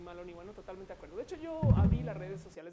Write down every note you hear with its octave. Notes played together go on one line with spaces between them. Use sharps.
A2
D#3
F2
E3
D#3